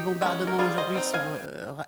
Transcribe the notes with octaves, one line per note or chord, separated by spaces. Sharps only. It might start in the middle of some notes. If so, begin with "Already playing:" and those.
Already playing: D#4 G4
G#3 C#4
A#4
G3 F4 G#4
C5 D#5
C4 D#4
F5 G#5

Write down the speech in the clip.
bombardements aujourd'hui sur euh,